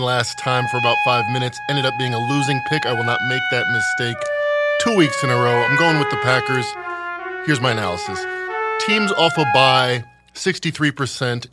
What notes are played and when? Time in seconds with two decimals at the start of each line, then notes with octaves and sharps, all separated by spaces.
0.24 G#5
1.55 G#5
1.98 G#5
2.41 G#5
2.85 F#5
4.15 D5
5.02 C#5
5.46 B4
5.88 G#4
6.76 F4
7.19 F#4
7.62 G#4
8.06 F#4
8.49 A4
8.92 F5
9.36 G#5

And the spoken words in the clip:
last time for about five minutes, ended up being a losing pick. I will not make that mistake two weeks in a row. I'm going with the Packers. Here's my analysis teams off a bye 63%